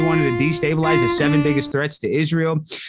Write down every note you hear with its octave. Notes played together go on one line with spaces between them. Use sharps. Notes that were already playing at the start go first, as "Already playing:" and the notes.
Already playing: F4
F4
D4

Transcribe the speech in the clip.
wanted to destabilize the seven biggest threats to Israel.